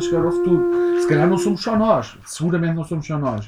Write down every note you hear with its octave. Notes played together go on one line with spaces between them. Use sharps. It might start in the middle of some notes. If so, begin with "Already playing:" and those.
Already playing: F4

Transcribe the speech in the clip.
chegar ao futuro. Se calhar não somos só nós, seguramente não somos só nós.